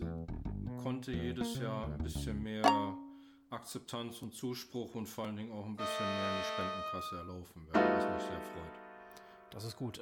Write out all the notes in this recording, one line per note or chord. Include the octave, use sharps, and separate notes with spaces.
E2
D1
G1
B2
E2
A#3
C3
D2
D#2
C#2
C#4 F#5 A#5
A3 D#5 D#6
G3 A3 B3 D#4 F4 F#4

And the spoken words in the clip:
äh, konnte jedes Jahr ein bisschen mehr Akzeptanz und Zuspruch und vor allen Dingen auch ein bisschen mehr in die Spendenkasse erlaufen werden, was mich sehr freut. Das ist gut.